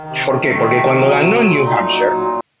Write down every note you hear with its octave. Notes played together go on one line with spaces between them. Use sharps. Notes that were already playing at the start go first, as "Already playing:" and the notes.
Already playing: D#3
C3
A3
D#3
C3
F#3
A3
A#2
D#4
F#3
A#2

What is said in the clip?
¿Por qué? Porque cuando ganó New Hampshire